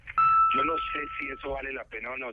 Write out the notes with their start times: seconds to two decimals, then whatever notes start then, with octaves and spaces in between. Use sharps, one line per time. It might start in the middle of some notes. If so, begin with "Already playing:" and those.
0.18 E6